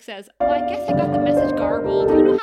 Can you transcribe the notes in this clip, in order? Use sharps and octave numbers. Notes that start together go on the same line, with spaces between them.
D5 F5
G2 D3 D5 F5
D5 F5
D5
C5 D#5
A#4 D5
G4 A#4
A4
D#4 G4